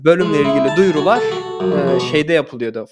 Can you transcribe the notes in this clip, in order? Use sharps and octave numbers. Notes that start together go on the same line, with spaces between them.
G#3
E4
A5
G#5
F#4
A4
F#4
F#2
A#1
B2
C#6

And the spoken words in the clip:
bölümle ilgili duyurular e, şeyde yapılıyordu.